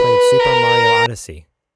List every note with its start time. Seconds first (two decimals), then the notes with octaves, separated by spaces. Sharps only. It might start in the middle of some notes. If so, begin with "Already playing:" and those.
Already playing: B4
0.39 A#4